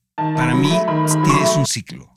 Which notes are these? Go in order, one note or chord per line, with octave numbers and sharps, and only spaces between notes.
D#3 A5
D#3
B5
F#3
B5
A3
D#3 B5
D#3
B5
F#3
C#6
B5
A3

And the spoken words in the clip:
para mí, es un ciclo.